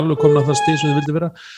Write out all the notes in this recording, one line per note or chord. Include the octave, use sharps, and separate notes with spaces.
A4
G#5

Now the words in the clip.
alveg komin að það stið sem þið vildi vera.